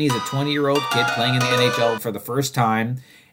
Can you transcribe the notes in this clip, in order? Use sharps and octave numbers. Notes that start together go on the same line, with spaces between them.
B5 D#6
A#5 D6
F5 G#5
D#5 F#5
B4 D#5
B4
D5
B4